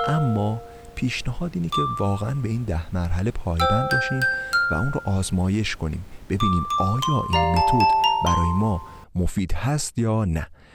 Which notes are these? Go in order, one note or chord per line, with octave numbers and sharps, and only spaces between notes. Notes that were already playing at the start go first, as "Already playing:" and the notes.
Already playing: A#4 F5 E6
D6
C5 G5 E6
G6
G6
F6
D6
D6
C6
G4 D5 F5 A#5
A5
A5
A#5
C6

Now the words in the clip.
اما پیشنهاد اینه که واقعا به این ده مرحله پایبند باشیم و اون رو آزمایش کنیم. ببینیم آیا این متد برای ما مفید هست یا نه.